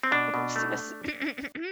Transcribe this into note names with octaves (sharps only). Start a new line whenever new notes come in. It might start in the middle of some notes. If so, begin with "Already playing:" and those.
C4
B2 D4
B2
A3